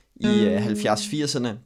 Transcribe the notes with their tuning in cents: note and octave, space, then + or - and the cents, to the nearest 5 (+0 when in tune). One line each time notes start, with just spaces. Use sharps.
G#3 +5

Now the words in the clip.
i øh, 70-80'erne,